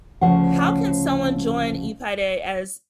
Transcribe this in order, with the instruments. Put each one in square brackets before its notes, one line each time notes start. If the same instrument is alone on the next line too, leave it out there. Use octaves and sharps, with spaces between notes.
[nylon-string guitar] D2 C#3 F3 C#4 F#5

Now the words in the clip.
How can someone join Ipade as